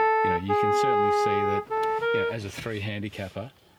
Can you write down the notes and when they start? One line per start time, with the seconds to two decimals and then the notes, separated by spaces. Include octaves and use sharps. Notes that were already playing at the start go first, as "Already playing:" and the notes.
Already playing: A4
0.49 G#4
1.70 A4
2.01 A#4